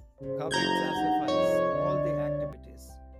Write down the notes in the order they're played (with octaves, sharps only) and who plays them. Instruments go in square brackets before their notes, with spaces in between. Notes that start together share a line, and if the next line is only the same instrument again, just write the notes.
[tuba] C#3 [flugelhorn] C5
[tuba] F#1 [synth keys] A#5 G6 G#6
[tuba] G2 [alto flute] D#4 [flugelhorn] F#5
[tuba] F2 [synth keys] C#5 [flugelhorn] D#5
[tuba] D3 [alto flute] D5